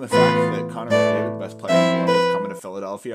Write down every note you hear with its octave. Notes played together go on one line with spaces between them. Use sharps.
A2 E3 B3 F4 B4
A2 E3 A3 D5
F3 C4 E4 E5
B4